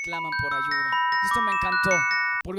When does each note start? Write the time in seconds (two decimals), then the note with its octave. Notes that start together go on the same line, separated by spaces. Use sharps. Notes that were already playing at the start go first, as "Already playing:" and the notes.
Already playing: C#7
0.13 B5
0.32 G6
0.51 E6
0.71 A#6
0.93 B5
1.12 A#6
1.31 D6
1.52 E7
1.72 F#6
1.91 C#7
2.11 A#6